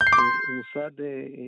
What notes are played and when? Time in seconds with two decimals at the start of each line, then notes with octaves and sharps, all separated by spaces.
0.01 G6
0.07 C7
0.13 D6
0.18 C6